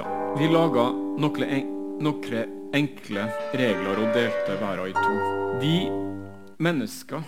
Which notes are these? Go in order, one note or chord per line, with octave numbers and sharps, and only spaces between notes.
G2 G#3 G5
F#4 A4 D5
A3
C#4 G4 A#4
B2 G3 D5
F#4 B4 C5
D3 F#3
G2 A#5 F6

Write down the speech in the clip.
da. Vi laga noen en, enkle regler og delte verden i to. De mennesker